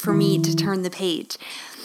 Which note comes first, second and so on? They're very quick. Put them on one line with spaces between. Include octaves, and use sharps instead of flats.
F3 E4 D#3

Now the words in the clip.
for me to turn the page.